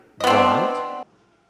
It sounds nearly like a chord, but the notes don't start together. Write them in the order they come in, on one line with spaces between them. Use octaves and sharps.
D#5 B3 C4 D4